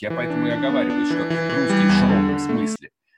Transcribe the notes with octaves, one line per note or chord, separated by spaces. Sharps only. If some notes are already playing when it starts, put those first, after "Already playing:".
E3
D4
D4
B3
D4
E3
E3
E3
G3
E2
D3
D3
A3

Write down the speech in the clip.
Я поэтому и оговариваюсь, что русские в широком смысле–